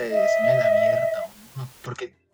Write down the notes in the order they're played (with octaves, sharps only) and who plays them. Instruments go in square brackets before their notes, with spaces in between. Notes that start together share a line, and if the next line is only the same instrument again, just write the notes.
[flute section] D#5 E5